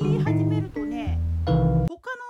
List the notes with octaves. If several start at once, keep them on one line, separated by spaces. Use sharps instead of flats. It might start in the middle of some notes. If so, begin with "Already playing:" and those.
D3 D#3 G3 F#4
A2 D#3 D#4 E4
D4
E2
B1 C3 D#3 E3 B4 F5